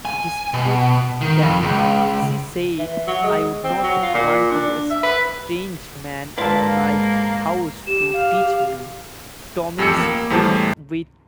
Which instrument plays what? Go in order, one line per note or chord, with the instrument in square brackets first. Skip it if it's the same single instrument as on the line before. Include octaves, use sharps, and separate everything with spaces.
[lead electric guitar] G#5
B2
D#3
F2
C#2
[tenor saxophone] E3
F#3
G#3
C4
F#3
F4
A#2
D4
E5
B4
[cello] G#2 [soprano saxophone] A#3 [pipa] F4 A4 [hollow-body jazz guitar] B4 D5 F5
[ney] G4 [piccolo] E7
[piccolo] F5
[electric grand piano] A1 F2 G4 G#5 E6 C#7
A#3
E2 A2 G3 C5 A5